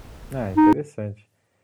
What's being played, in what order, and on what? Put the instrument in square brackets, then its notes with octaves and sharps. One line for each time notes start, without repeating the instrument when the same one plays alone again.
[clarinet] D#4